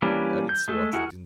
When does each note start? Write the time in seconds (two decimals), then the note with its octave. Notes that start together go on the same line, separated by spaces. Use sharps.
0.02 E3 G3 A#3 C#4 D4
0.49 G6
0.68 G#3 A3 A4
0.93 E4 F#4 G#4 A#4 F#5